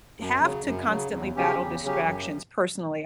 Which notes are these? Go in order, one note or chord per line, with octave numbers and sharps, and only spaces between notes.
F#2
C#3 F#3
F#2
C#3 F#3
E2
C#3 F#3 C#4 G4
E2
C#3 F#3 C#4 G4
F#2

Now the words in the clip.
have to constantly battle distractions personally.